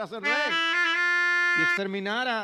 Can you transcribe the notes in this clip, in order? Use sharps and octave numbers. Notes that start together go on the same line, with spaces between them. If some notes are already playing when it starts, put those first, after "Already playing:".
D4
E4
F4
E4
F4